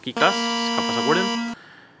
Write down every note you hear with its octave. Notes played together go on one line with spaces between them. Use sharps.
A#3 B5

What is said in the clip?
Kikas, capaz se acuerden.